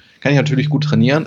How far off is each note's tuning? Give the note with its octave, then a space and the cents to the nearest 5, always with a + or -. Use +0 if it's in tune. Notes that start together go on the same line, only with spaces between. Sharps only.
D3 +30